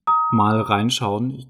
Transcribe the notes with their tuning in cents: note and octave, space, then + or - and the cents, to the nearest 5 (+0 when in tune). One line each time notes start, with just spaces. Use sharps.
A#5 +0 D#6 +25